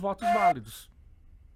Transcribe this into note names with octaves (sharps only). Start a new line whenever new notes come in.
F5